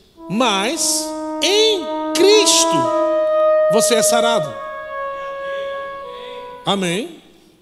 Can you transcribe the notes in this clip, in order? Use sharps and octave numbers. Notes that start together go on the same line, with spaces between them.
E4
D#4
D#4
E4
D#5
D#5
C#5
B4